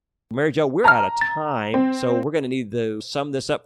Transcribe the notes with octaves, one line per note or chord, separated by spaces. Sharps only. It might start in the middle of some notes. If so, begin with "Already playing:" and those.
A5 A#5 F6
A6
C4